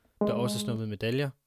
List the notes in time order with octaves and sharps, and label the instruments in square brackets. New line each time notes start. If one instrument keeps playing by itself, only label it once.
[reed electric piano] G#3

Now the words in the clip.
der også snuppede medaljer